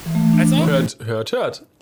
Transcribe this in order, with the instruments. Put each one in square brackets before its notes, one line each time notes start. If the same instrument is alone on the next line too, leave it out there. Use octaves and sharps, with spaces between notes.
[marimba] E3
A3
E3
D4